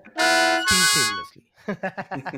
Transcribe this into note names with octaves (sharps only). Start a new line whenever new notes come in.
E4 F4 F#5 F#6
G#4 C#6